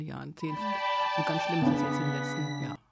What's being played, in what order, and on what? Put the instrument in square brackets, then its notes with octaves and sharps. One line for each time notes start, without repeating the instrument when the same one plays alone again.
[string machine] D5 G5 A5 [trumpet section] B5
[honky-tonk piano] C#3 D4 [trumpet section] B3 [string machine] B6